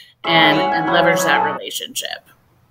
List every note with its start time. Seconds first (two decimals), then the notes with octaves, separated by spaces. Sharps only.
0.24 G#3 C#4 E4 E5
0.40 E5
0.56 F#5
0.72 G#5
0.87 F#3 C#4 E4 F#5
1.04 E5
1.19 D#5
1.35 A4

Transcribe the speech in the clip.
and right. and leverage that relationship